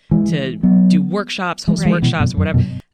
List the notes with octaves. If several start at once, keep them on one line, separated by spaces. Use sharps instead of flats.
E3 G#3
F#3 B3
E3 G#3
F#3
E3 G#3
B2 E3
F#2 B2
F#2
F#2 B2